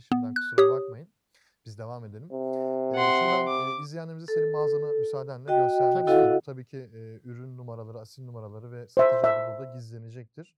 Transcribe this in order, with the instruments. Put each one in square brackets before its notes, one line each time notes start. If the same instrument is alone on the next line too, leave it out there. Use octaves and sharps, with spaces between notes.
[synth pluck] B3
F#6
G4 C#5 D#6
[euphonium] C3
[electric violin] F#5 C6
D6
[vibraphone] A4
F#4 D#5 G5
E4 F#4 A4 D#5 F5 F#5
[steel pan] C5 E5
E5